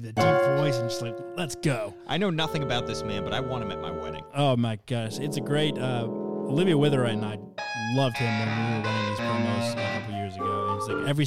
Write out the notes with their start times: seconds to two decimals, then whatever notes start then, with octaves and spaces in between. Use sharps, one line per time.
0.17 F4 A4 C#5 F#5 G5
2.34 D#2 A4
5.04 F#2 D3 E3 F#3 G#3
7.59 G#5
8.15 F5 G#5
8.46 D2
8.84 B4 C5
9.19 A#2
9.77 A#2 G4
10.12 F5
10.39 C4 G#4 A#4 D6
10.68 A5
10.90 D2 G2 G4 A4 A#4 F6